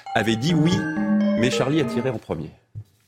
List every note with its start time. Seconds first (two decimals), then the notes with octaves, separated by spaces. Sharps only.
0.06 G5
0.49 E3
0.65 D#4
0.78 G6
0.96 G#3
1.20 D5
1.52 A#4
1.83 A#3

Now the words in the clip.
avait dit oui, mais Charlie a tiré en premier.